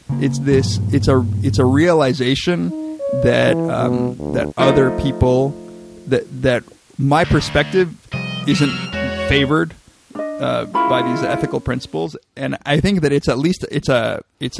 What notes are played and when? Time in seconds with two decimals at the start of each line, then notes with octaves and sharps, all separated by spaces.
0.09 C#3 A#3
0.51 G2 A#2 F3 F#3
2.68 D#4
3.00 C#5
3.46 E3
3.79 B2
4.19 D2
4.59 F3 A3 D#4
7.25 D2
8.14 C3 F3 G3 D#5
8.51 F#3 E6 F6
8.93 E2 G#3 F#4 C#5
10.15 D4 D#5
10.74 G#3 C#4 E4 F4 A#4 B5